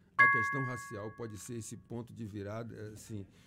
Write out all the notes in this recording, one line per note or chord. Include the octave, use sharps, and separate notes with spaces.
C#6 G#6 C7